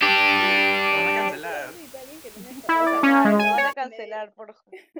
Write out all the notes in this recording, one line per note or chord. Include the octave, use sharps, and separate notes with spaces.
D4 G4
E4
D5
C#4
G#3
G#5
C#5